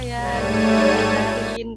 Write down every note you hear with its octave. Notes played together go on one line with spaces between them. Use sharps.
G#2 G3 A3 C#5 A5 D#7